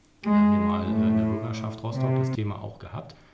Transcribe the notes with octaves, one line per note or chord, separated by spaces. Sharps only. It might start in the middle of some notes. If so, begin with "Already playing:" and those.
G#3
A2
C3